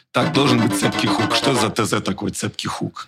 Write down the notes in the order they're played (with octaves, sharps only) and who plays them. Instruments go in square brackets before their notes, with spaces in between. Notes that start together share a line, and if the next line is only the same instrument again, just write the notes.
[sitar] G2
F#2
F#2
G2
F#2
G2
G2
F#2
G2
A2
A2
A#2